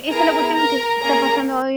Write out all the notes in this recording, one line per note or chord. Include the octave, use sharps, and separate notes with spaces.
B3 E4 G#4 A#4 A#5
A#4 A#5
A#3 C#4 G#4 A#4 A#5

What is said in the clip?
esa es la cuestión que está pasando hoy